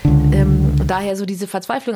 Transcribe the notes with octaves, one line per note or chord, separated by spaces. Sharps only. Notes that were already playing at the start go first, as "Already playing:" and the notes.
C#2 D3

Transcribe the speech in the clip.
ähm, daher so diese Verzweiflung.